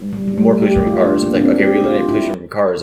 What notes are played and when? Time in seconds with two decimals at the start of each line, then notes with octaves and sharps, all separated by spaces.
0.13 G3
0.28 G3
0.38 A3
0.62 G4
0.87 F4
1.04 D4
1.23 A#3
1.35 D4
1.41 C4
1.59 G4
1.84 F4
2.09 E4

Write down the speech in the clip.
more pollution from cars. It's like okay, we eliminate pollution from cars.